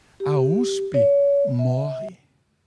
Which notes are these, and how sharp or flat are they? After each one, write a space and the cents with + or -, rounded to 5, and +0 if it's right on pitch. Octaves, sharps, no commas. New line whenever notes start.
G4 -5
C#5 +30
E5 -35